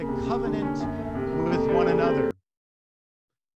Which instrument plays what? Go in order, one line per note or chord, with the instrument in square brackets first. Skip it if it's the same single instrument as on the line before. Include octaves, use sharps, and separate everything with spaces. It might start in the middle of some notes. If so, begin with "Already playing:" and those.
Already playing: [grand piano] C#3 [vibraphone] A#3 A#4
[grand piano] C3
C3
D3
C#4
F#2
A3
C3
[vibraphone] A#3 A#4
[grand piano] C3
[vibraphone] A#3 A#4
[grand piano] F2 [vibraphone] A3 A4
[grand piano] G3
C#3
C4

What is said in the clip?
a covenant with one another.